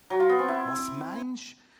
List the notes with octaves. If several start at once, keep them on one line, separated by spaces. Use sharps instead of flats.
F#3
F4
B3
C4
E4